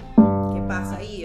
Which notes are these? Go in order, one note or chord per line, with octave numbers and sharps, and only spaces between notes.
G2